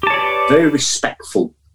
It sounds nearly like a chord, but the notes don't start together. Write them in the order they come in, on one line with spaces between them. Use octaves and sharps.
G4 A5 C#5 D5 B4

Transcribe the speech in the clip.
very respectful,